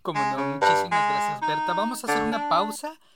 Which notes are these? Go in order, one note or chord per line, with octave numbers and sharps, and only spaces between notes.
G#3
C#3
G2
G#3
D#4
D3
D4